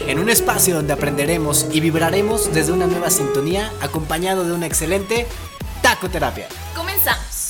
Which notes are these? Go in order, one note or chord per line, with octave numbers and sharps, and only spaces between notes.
C3 E3 A4
G#4
G4
F#4
C3 F3 G4
A2 E3 A4
C3 D#3
C3 F3 A4
G#4
A2 E3 G4
F#4
A2 F3 G4
G#4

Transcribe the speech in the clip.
En un espacio donde aprenderemos y vibraremos desde una nueva sintonía, acompañado de una excelente tacoterapia.